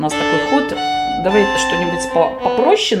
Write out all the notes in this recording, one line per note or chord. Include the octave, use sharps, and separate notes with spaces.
D4 A4
A4
F#5
C4 A5
C4
B3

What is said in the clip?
нас такой ход, давай что-нибудь по попроще,